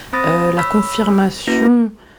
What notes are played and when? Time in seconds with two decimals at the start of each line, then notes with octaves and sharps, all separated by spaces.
0.13 C4 C5 B5 D#6 A6 A#6
0.58 C#5 B5 E6 F6 B6
1.47 A#3 C#4 E4 F#4 B4 A#6